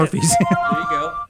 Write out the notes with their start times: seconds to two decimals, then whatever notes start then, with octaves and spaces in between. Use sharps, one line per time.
0.19 A#5
0.30 F5
0.41 C6
0.53 F6
0.64 D6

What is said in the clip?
Murphys. There you go.